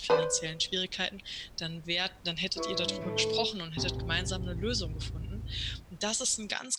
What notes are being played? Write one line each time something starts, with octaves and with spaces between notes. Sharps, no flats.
B4 C5 D5
E4 B4 C#6
G2
G2 C#5
A2 D#3 A3
E1 A1 C3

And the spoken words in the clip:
finanziellen Schwierigkeiten, dann wärt, dann hättet ihr darüber gesprochen und hättet gemeinsam eine Lösung gefunden. Und das ist ein ganz,